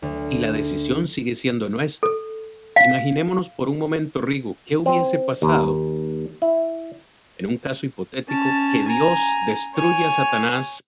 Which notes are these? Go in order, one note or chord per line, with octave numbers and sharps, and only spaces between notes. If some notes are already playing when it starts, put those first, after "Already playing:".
D2
A4
F5
C4
D#2
E4
C#4 A5
G#5 A#5
C#5 G#5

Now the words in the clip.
y la decisión sigue siendo nuestra. Imaginémonos por un momento, Rigo, qué hubiese pasado en un caso hipotético, que Dios destruye a Satanás